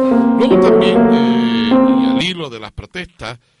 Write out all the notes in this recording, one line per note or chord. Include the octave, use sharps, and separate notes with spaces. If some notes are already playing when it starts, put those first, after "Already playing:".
Already playing: C4
A#3
F#3
A3
A3
A#3
C4